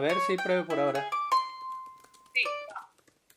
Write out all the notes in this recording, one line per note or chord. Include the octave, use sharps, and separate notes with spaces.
C#5
G5
E4
G#4
D6
C6
D5